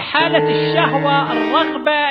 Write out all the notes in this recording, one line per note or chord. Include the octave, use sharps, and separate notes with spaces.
D3 D#3
D#4 G4